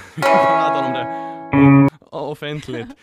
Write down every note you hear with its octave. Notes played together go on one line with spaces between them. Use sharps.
E3 C#4
C#3